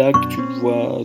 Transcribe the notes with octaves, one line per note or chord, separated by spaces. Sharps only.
F#2 B2 D4 C#6
C4 C#4